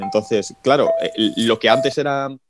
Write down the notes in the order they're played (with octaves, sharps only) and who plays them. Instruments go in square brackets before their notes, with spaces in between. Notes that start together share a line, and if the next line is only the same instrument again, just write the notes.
[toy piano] G5
E5
E5